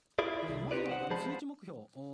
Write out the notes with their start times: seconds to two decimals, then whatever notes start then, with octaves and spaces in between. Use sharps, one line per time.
0.19 E4 F4 G#4 D5
0.48 C2
0.71 C4 D#4 G4 B4 D5
0.89 C5 F#5
1.10 F3 G#3 G#4 C5 A5 B5